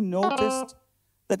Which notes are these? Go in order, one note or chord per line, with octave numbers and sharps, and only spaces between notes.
F#4
C#4
C4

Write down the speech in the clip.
noticed that